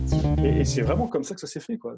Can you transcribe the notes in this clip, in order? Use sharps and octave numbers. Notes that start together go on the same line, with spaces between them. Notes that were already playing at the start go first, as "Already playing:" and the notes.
Already playing: C2
D2 D#3
D3
D2
D#3
C3
D3
D#2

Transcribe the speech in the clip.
Et, et c'est vraiment comme ça que ça s'est fait, quoi.